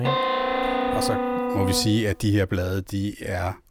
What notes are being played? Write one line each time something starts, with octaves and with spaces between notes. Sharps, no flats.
B3 C5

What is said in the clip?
Ikke? Og så må vi sige, at de her blade, de er